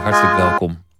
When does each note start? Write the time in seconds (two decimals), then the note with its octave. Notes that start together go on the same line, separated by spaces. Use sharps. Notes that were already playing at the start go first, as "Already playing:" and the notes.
Already playing: G#3 F4
0.12 D#5 G#5